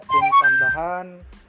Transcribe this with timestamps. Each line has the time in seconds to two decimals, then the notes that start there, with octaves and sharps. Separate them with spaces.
0.10 C6
0.21 G5
0.31 C#6
0.42 G6